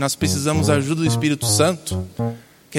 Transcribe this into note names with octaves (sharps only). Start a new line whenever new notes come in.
F#2
F#2
G#2
A#2
A#2
G#2
F#2
A#2